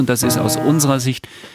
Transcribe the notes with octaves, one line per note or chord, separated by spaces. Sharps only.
B2 D#3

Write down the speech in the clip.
Und das ist aus unserer Sicht